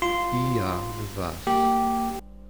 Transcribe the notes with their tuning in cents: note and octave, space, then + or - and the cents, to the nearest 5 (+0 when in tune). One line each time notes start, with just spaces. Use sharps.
F4 +0 C6 -10
A#3 -20 G4 -10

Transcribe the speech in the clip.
i ja w was.